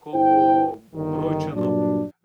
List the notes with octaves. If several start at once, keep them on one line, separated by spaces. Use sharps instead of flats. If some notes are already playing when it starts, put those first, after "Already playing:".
G1 E4 C5 G5
G1 D#3
G2 A#2 F#3 D4